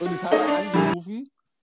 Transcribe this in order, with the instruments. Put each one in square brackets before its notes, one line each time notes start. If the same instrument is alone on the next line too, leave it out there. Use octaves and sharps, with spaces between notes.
[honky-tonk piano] F#4
A3 A#3 D#4 A4 C#5 D#5
D4 D5 F7
F#2 A#2 D3 G3